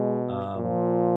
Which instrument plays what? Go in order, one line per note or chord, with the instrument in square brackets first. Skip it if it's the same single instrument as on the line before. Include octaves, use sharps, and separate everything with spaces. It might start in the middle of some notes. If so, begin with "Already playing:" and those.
Already playing: [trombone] B2 [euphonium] G#3
[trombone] A#2 [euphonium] F3